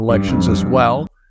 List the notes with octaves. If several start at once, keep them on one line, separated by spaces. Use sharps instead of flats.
G2
F2
G2